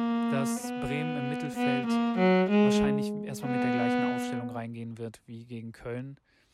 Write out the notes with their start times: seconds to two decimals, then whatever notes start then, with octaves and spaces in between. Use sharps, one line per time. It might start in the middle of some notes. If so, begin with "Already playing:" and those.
Already playing: A#3
0.60 B3
1.55 B3
1.86 A#3
2.19 F#3
2.50 G#3
3.45 B3